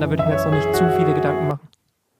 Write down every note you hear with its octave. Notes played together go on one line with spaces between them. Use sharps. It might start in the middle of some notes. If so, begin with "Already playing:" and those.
Already playing: F#2 E3
E5
C#5
G#4
F#4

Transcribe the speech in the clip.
Da würde ich mir jetzt noch nicht zu viele Gedanken machen.